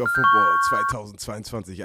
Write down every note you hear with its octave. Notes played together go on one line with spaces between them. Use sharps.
F6
G6
C#6